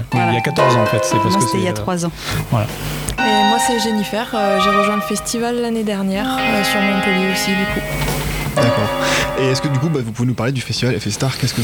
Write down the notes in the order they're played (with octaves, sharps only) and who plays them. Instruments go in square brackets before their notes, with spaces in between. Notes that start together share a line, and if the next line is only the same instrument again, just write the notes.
[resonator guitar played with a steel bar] G5 A5
A3 F4 B4 C5 D#5
C5
E4
[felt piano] C4 F#6 E7 [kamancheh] G5 A#5
[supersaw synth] D#5 D6 [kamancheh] G5
[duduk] C4
[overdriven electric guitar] G#3
[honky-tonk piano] F2 C#5 D5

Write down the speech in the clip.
Oui, voilà. il y a 14 ans en fait, c'est parce moi que c'était c'est il y a euh, trois ans. Et moi c'est Jennifer, euh, j'ai rejoint le festival l'année dernière euh, sur Montpellier aussi du coup. D'accord. Et est-ce que du coup, bah, vous pouvez nous parler du festival FSTAR Qu'est-ce que